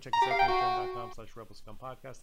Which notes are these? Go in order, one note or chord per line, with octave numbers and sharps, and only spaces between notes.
A#5
G4
F5
G5
F#4